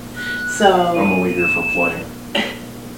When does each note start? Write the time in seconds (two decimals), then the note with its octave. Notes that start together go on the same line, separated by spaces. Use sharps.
0.16 F#6
0.61 F#7
0.73 F5
0.94 D#7
1.38 E7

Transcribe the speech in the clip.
So. I'm only here for playing.